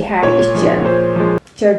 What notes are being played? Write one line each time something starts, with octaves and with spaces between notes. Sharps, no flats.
A#2 C#5
F3 G#3
A#2 C5
F3 G#3